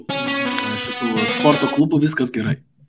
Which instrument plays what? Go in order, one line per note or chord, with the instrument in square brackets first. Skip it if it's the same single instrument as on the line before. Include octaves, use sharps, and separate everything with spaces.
[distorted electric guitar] C#4
C#4
B3
A#3
B3
B3
C#4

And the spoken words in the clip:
mm, šitų sporto klubų, viskas gerai.